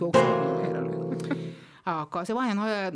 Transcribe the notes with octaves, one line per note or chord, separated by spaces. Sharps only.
C3 E3 F#3 A3 A#3 C5